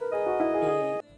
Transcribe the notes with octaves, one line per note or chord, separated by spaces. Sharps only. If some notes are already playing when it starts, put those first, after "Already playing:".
Already playing: A#4 B4
G#4 D#5
F#4
E4
G#4
G#4